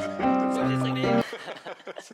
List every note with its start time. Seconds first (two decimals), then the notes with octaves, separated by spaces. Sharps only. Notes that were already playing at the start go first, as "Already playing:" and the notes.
Already playing: G2 D#5
0.19 G3 C4
0.61 C3
1.03 G3 A#3